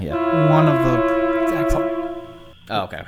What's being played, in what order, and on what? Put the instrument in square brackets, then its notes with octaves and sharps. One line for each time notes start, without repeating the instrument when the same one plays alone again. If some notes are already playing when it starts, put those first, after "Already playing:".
[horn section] E4 F4 C#5